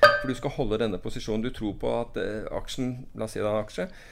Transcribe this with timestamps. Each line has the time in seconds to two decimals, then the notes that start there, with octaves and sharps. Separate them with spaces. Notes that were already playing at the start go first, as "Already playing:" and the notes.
0.03 D5 D#6 G6